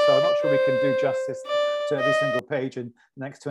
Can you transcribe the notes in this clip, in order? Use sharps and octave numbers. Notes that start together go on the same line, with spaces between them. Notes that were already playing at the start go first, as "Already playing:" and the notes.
Already playing: D5
C5
D5
D#5